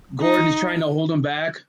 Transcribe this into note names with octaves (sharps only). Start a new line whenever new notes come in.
D#4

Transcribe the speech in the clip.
Gordon's trying to hold him back.